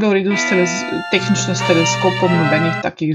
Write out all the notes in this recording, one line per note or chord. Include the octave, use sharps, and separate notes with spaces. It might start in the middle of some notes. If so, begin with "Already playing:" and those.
B3 E4 F5 A5
B1 G3
D5 A#5
G#3 E5 G5